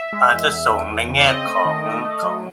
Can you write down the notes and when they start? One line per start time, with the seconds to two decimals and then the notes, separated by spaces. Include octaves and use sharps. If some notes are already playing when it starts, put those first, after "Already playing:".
Already playing: E5
0.13 G#3
0.33 E2
0.52 E2
0.70 E2
0.90 E2
1.09 C#3
1.20 D5
1.27 C4 D#5
1.47 A3
1.65 D#3
1.86 A3
2.05 A3
2.23 F#3